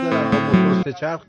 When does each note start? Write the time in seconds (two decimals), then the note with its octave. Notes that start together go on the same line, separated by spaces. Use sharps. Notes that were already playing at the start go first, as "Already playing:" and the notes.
Already playing: C4
0.11 A2
0.32 A2 A3
0.53 A2 F#3